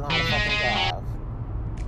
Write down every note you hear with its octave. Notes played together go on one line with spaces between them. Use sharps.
E3
G#3
G#3
F#3